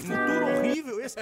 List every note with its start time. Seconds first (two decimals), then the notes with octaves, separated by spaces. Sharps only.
0.07 B2 G#3 B3 D4 G4
0.26 B4
0.45 C#5